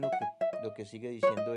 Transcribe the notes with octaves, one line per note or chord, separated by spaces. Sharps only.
E5
F#5
G#5
E5
D#5
C#5
B4
D#5